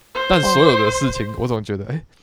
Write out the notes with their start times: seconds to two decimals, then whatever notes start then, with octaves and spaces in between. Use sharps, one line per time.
0.15 C5